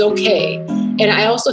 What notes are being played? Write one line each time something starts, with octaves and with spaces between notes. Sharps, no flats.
G3 C4 F#4 G#4
G4 A4
E3 C#5 D#5
G#3 B3 D4
D#3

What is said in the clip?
okay. And I also